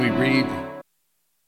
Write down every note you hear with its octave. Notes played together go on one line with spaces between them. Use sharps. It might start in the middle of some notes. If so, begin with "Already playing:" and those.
Already playing: D3 F#3 C4 E4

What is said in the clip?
we read